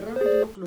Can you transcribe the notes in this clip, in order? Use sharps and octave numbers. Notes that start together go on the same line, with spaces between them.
G#4 C5 D5